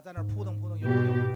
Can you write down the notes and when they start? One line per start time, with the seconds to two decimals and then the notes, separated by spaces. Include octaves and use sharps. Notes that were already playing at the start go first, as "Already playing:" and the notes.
0.17 G#2
0.83 B2 G4